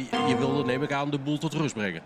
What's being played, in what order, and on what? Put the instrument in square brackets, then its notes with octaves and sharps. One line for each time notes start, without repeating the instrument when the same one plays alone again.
[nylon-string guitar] G#2 A#4 [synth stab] A#3 B3 C6